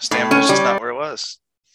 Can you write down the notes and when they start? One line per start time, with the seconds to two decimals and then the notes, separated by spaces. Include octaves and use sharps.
0.11 A2
0.31 C#4
0.49 G3